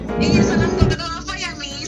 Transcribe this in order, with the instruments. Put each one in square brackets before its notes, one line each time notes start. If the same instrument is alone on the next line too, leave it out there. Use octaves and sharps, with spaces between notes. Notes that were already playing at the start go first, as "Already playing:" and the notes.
[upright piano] G#3 A#3
F3 G3
F#3
[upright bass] A2